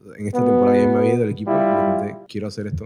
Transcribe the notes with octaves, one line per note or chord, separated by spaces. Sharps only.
B2 B3
G3 E4 F4